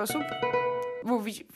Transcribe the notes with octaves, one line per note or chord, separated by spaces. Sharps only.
F#5
E5
F#5
B4
B4